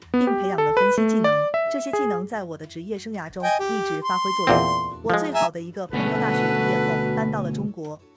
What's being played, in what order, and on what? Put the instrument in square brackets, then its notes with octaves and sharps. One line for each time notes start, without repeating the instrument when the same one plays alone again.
[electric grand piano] B3
G4
A4
B4
A3
D5
E5
G#4
[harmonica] D#5 G5 G#5
G4
C6
[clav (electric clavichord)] E2 A#2 C4
F3 G#3
[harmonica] E5 G#5 A#5
[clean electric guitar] D2 B2 C#4 [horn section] F#4 A4 B4